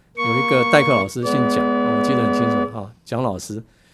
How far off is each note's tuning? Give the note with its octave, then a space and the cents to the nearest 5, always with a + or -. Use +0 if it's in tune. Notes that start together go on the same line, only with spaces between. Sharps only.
A#3 +15 C#6 +0
G#3 +10 B3 +0 D5 -40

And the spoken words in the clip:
有一个代课老师姓蒋啊，我记得很清楚哈，蒋老师，